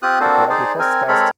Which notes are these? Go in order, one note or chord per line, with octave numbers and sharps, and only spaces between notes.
C4 F4 G4 D#6 F#6
A#3 C4 D4 F#4 A4 C5
D#4 G#4 C5 D5
C4 A#4 G#5
G#3 C4 A4 A#4 C#5 B5